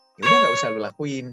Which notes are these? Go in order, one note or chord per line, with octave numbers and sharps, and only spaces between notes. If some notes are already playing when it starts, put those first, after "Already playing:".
C#5